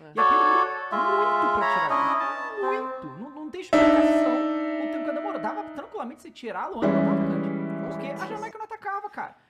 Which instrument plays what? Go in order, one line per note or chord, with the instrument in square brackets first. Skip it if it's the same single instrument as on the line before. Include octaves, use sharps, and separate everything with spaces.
[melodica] F#4 A4 C#5 D5
G#3 F4 E5
C#5 A#5 B5
C#4 D4 E4 D#5
A5
C4
[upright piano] D4 D#4 E5
[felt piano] E3 G3 G#3 C#4 E4